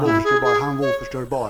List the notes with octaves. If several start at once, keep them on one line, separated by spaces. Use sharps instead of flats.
E4
G#4
G#4
C#5